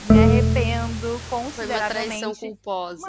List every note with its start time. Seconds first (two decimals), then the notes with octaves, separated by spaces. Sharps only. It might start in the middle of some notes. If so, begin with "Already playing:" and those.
0.10 E1 A3